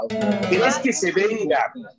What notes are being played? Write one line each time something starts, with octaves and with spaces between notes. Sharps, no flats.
A3
G#3
G3
F#3
F3